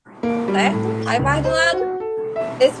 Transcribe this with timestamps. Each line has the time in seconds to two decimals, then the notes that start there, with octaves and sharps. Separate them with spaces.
0.23 A#3
0.48 G3
0.72 A2
1.19 C#2
1.45 C5
1.73 F#4
2.00 A4
2.36 E5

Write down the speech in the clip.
Certo? Aí vai do lado, esse